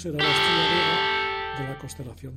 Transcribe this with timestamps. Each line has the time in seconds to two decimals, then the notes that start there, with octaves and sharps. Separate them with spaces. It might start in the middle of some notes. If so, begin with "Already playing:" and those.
0.21 G4 A4